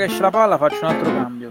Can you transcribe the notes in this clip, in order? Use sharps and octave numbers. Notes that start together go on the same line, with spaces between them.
A3 F4
E5
G#4 G5
A3 C4 F4 G#4 C#5 D5
G#3 A3 B3 C4 F4 F#4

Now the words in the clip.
che esce la palla faccio un altro cambio.